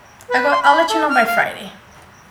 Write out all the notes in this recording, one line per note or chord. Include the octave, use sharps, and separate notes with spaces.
B4
C6
B5
A4
F6
F5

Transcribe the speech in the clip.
I go, I'll let you know by Friday.